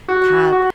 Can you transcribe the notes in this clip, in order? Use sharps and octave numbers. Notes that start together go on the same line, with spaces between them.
F#4
F#4